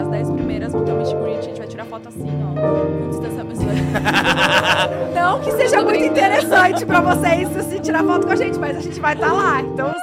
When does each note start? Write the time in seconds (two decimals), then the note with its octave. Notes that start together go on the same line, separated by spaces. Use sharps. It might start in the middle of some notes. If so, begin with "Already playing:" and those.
Already playing: G2 D3 D4 F4
0.26 F2 D#3
0.73 G2 D3 F4 A4
0.89 D5 F5
1.05 C5 D#5
1.21 A2 A#4 D5
1.68 A2
2.16 F2 D3
2.56 D#5
2.63 F2 C3 D#3 A#4 D5
3.10 A2
3.58 F2 D3
4.05 F2 D#3
4.26 C5
4.39 D5
4.52 G2 D#3 C5 D#5
4.67 D5 F5
4.83 C5 D#5
4.99 F2 D#3 C5 D#5
5.39 D5
5.46 A2 A4 C5
5.58 G4 A#4
5.70 D#4 G4
5.82 D4 F4
5.94 A2 D#4
6.41 A2
6.89 F2 D#3 D4
7.36 A2
7.83 A2 D#4
7.98 D#4 G4
8.09 G4
8.14 F4 A4
8.30 F2 C3 D#3 F4 A4
8.77 F2 D#3
9.19 A4
9.25 F2 C3 D#3 G4 A#4
9.74 D#3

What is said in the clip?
As 10 primeiras vão ter o meet greet. A gente vai tirar foto assim, ó. Com distanciamento. Não que seja muito brincando. interessante pra vocês se tirar foto com a gente, mas a gente vai estar lá. Então,